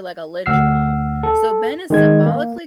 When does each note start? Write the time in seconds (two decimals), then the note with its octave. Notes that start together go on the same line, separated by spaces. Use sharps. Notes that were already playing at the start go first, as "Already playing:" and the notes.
0.46 D2 F#5 E6 F6 C7
1.23 A4
1.90 D#3 G#3 G#6
2.26 A#3